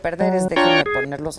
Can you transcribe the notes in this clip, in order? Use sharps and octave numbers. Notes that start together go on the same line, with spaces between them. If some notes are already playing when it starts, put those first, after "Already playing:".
F#3
D4 F4 C#5 G5 A#5 C#6
G#4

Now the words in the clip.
perder es déjenme ponerlos